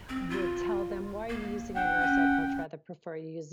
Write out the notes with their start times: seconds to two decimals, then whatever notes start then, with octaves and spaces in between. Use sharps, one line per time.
0.09 C4
0.30 F4
1.29 A#3
1.76 D4 F#5 G5
2.00 C#4